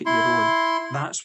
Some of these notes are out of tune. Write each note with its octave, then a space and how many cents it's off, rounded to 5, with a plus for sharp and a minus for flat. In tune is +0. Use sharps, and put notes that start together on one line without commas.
E4 +0 C6 +0